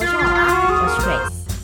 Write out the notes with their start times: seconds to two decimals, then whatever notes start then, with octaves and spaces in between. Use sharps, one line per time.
0.01 F4
0.19 F4
0.35 F4
0.53 F#4
0.69 G#4
0.87 A#4
1.03 C5